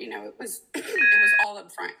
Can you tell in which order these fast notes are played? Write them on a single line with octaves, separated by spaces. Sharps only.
A#6 D#7 G#6